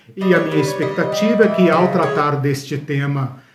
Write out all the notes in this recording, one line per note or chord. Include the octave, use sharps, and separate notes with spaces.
G3 D#5
C#5
G3 B4
C#5
G3 D#5
G3
E3
C#3
G#3 C#5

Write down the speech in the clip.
E a minha expectativa é que, ao tratar deste tema